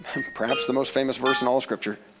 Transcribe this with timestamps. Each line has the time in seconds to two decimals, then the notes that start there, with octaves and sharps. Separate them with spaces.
0.14 A#6
0.48 A#4 D#6 D#7 F7
1.25 G#5 D6 F6 A6 G7